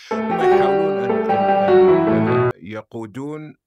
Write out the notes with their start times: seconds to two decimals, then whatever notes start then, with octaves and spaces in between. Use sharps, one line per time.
0.11 A3 A4
0.31 G4
0.41 F#4
0.51 G3 G4
1.09 A3 A4
1.29 G3 G4
1.48 G3 G4
1.68 F#3 F#4
1.88 E3 E4
2.07 A2 A3
2.27 B2